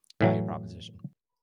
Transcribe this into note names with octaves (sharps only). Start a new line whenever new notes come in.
A2 E3 F#3